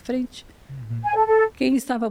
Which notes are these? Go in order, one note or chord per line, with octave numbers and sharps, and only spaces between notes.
G#5
A4
A4